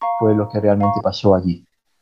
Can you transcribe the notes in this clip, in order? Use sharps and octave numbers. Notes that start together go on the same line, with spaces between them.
F5 A#5 C#6
F5 A#5 C#6